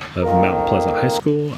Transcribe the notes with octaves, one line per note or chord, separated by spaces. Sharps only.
F2 D#3 A#3 F4 A#4